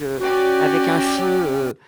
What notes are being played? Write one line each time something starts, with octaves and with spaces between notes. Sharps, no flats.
C#4 F#4 G4 D5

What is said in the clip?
euh, avec un feu euh,